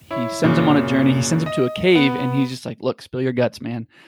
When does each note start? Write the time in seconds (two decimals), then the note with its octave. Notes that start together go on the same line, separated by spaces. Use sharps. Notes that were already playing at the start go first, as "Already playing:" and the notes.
0.11 E4 C#5
0.43 F#2 A#2 C#3
1.46 D#5
1.95 B3